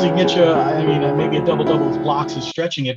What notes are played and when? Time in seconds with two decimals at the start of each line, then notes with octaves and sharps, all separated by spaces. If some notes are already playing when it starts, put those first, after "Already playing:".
Already playing: C#2 C#3 C#4
0.09 E3
0.24 C#2
0.39 C#3
0.55 C#2
0.71 E3
0.87 C#2
1.02 C#3
1.19 D2
1.34 F3
1.50 D2
1.66 C#3 E4